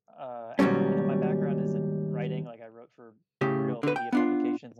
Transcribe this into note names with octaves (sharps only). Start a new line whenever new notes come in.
D#2 G#2 B2 F#3 G3 C#4
A2 C#3 G4
D3 B4
G5
B3 D4 F4